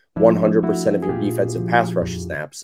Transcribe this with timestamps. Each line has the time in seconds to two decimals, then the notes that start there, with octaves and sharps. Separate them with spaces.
0.16 F3 D4 E4
0.63 A3 E4 F#4
1.03 G#4
1.09 A#2 F4 G4
1.56 F3
2.02 F2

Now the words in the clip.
100% of your defensive pass rush snaps.